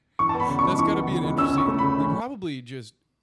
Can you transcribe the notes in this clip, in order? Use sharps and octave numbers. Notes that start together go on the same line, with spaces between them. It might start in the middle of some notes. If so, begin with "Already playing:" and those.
E3 C#6
A5
B3
B5
C#3
C#2 C#6
E3 C#6
B3
C#3
C#2
C#4 E6
C#3 C#6
A3
C#3 B5
C#4